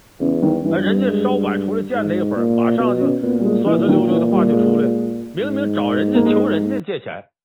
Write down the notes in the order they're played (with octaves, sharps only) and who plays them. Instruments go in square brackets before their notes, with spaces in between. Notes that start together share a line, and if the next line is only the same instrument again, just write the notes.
[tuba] E2 [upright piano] C#3
[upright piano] D#3
[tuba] G2 [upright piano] E3
[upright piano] G3
G#3
[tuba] G#2
A#2
[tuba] B2 [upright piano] B3
[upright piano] C#4
[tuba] A#2 [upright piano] B3
[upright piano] G3
G#3
[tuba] A#2 [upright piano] E3
[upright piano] E3
D#3
E3
G3
G#3
[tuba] G#2
[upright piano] A#3
G#3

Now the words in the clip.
哎，人家稍晚出来见他一会儿，马上就酸酸溜溜的话就出来了。明明找人家求人家借钱